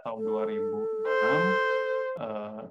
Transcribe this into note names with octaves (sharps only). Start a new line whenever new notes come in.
A4
C5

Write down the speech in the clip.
tahun 2006, eh,